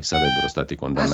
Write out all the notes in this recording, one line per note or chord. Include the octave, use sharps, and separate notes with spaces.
F#5
G5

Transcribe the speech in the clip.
sarebbero stati condannati.